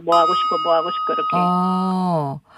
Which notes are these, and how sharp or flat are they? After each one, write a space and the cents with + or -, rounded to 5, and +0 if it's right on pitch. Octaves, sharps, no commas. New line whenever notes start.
D#6 +15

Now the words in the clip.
뭐 하고 싶고 뭐 하고 싶고 이렇게. 어,